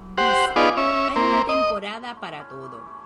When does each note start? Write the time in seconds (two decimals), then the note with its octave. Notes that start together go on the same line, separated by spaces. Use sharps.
0.18 G4 C5 F#5
0.56 B3 D#4 F4 G#4 D5
0.77 C#4 E5
1.16 A#3 C4
1.49 D#5